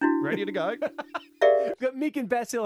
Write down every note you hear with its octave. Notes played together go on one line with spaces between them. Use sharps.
D4 E4 F#4
G4 G#4 A#4 D5 E5 F5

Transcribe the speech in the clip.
Ready to go. Got Mick and Basil.